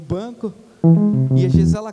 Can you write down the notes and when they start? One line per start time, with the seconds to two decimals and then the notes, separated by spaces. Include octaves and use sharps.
0.84 E3
0.97 G#3
1.13 C3
1.31 C3
1.54 E2